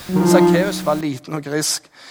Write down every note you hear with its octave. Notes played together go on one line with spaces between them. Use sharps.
F#3
D#3
F3
D#4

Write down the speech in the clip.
Sakkeus var liten og grisk.